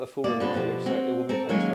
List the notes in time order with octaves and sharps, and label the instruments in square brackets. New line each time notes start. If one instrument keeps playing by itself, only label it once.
[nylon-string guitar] D2 A#3 D5
D3 B3 C4
B2 D3 F3 F#4 G4
C4 F#4
C4 A4 A#4
D#3 F#3 G#3 A#3 C#4 C#5